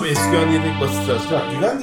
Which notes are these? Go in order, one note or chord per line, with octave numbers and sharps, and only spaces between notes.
G2 D4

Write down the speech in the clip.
Abi SQL yedek basit zaten. Bak güven